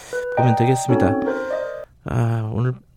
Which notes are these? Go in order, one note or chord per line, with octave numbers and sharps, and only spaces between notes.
B4
D5 D#5 G5 A#5
C4 C#4 D#4 F#4 A4 C#5
A#4 C5
D5 D#5